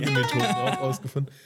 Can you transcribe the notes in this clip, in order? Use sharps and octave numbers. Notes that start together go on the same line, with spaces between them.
G#4
B4
A#4
D4
F#4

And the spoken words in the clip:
Bürgermethoden auch rausgefunden.